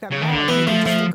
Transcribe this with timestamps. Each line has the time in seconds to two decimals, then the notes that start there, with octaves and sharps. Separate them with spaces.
0.11 C#3
0.22 D#3
0.30 D3
0.48 E3 B3
0.67 F3 A3
0.86 F3 A3